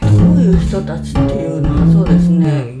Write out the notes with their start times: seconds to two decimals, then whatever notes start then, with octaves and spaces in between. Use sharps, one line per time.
0.02 G#2
0.18 F3
0.53 D2
1.15 C#3
1.64 C#3
1.77 E3
2.06 F3